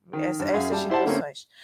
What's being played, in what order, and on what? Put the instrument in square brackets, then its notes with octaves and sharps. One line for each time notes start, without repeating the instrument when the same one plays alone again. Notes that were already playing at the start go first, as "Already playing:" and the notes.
[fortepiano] D#3
G2
F#2 G#4 E5 F5
G3 A5
E4 G4 C5 E5 F#5 A5
D3 A3 A#3 C4 C#4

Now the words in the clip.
essas situações.